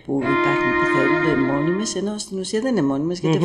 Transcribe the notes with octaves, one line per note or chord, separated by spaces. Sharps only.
D#4 F4